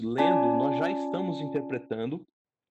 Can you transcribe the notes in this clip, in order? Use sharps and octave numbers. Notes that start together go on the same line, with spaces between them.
C#4 F4 D5 G#5 A5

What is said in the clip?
lendo, nós já estamos interpretando,